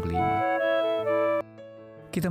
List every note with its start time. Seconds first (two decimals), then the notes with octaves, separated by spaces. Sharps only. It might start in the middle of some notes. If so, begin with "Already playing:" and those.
Already playing: A4
0.15 E4 F#5
0.38 C#5
0.60 E4 E5
0.82 A4
1.04 E4 D5